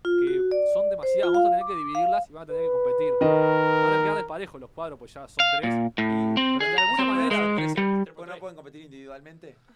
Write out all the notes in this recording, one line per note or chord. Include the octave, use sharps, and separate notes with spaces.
F4
F#4
D5
C5
F4
F5
D6
F5
B4
D#3 A#4 D#5
F5
A#2
A2
C4
G#4
A#5
C4
G#3
D#3
G3